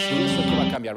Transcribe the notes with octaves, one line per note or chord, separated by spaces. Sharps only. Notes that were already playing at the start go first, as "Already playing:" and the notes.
Already playing: G3
C#3
F2
F2